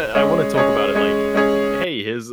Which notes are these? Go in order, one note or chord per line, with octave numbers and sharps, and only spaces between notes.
G#3 C#4 G#4 C#5
G#3 C#4 G#4 C#5
G#3 C#4 G#4 C#5
G#3 C#4 G#4 C#5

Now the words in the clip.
I want to talk about it. Like, hey, his.